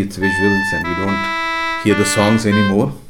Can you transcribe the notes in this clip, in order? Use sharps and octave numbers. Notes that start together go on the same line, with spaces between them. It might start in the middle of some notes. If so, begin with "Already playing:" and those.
A5
E4
E4
D4
C5